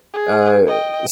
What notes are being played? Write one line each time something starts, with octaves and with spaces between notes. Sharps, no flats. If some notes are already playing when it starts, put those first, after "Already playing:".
G#4
D#5 G5